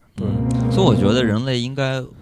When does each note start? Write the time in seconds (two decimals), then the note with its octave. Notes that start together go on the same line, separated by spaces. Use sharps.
0.20 C#2 B2 A#3 C4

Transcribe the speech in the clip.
对，嗯所以我觉得人类应该